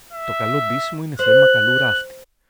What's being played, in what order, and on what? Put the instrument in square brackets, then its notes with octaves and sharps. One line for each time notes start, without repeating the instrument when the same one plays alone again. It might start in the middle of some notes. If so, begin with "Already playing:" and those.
[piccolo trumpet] E5
[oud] C5 [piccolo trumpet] F#6